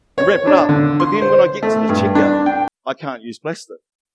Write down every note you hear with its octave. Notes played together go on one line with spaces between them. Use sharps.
C#5
D4
D3
C6
C5
A3
G2
D4
G5